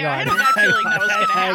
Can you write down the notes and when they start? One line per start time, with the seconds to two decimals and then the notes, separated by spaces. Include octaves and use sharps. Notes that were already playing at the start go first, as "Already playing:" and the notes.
0.29 D#6
0.37 F#6
0.44 E6
0.57 G#6
0.66 F#6
0.76 E6
0.86 F#6
1.00 F#6
1.15 E6
1.28 D#6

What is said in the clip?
Yeah, I on." had a bad hang feeling that on, was gonna hang